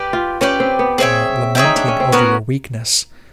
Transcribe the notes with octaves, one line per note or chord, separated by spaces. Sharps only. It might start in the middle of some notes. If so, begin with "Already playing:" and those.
Already playing: G4 B4 D5 G5
F4
C#4 G4 B4 D5 G5
C4
B3
C4 G#4 C#5 E5 G5
G#4 C#5 E5 G5
D#4
D4
C#4
C4
B3 C#4 F#4 A#4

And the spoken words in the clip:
uh, lamenting over your weakness